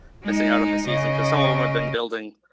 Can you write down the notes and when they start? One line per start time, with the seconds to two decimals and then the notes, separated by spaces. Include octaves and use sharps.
0.23 G#3 D#4
0.87 C#3 D#5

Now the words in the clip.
missing out on the season because some of them have been building